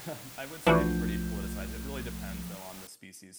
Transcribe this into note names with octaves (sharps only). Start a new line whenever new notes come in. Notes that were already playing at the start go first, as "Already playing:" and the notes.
B1 E3 F3 A3 D4 E4 F#4 G6